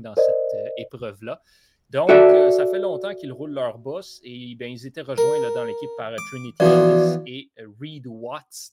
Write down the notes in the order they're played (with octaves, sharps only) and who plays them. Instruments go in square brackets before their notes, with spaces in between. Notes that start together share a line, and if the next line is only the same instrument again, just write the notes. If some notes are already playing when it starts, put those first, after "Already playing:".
[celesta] A#4 C5 D5 D#5
[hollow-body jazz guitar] F#4 A4 D5 E5
[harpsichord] A#4
D6
[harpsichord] E3 F3 B3 [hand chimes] F#4 D5